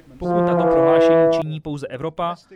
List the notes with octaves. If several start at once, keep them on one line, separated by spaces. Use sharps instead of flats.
F3
E3